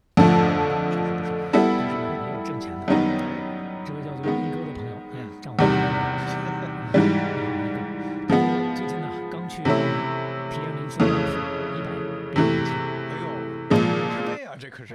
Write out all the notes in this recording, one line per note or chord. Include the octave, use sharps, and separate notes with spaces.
F2 D3 F3 A3
G3 B3 E4 A4
F#2 D#3 G3 B3 D#4
D#3 G#3 B3
E2 C3 D#3 G3
G#2 E3 G3
F3 G#3 B3
C3 E3 A3 C#4 E4
F2 C#3 E3 A3
C3 E3 A3
A#2 F3 G#3